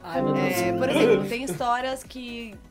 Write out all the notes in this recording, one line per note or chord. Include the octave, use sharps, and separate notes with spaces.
D3 G3 C4
A2 F3 C4 F4
D3 G3 C4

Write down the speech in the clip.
Ai, meu Deus. É, por exemplo, tem histórias que